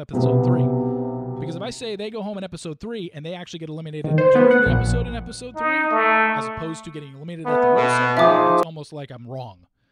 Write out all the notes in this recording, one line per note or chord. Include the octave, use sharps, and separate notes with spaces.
B1 C3 B3
D#3
C5
B3
F#5
A#1
D#4
A3
A3 B3
B2
F3 D#4 G#4 E5 D6